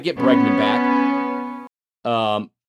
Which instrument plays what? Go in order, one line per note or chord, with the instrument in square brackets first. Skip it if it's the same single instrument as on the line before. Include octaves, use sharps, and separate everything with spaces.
[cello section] B3 C#4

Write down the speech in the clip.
get Bregman back. Um,